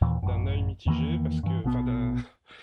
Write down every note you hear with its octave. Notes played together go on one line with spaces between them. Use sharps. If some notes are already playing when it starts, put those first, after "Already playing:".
D#2 A#2 E3
A1 F#2
E2 D#3 E3 A#3
G2 E3
A#1 B2 B3